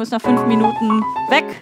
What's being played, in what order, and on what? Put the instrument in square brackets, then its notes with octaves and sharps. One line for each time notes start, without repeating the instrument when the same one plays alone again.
[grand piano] B2 G#3 C#4 F#4 [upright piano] B5
[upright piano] C#6
B5
G#5
A5
C#6
B5
A5
[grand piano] G#3 C#4 F#4